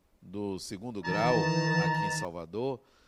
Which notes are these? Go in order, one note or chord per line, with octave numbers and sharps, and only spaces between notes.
D#3 E3 A5 A#5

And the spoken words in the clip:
do segundo grau, aqui em Salvador,